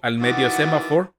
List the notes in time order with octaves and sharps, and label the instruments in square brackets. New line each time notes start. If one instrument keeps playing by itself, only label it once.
[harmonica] D#3 E3 F#4 [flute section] F#5 [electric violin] D6 A6